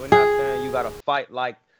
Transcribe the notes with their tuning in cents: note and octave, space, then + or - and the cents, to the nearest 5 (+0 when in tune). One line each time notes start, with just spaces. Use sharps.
G#4 +0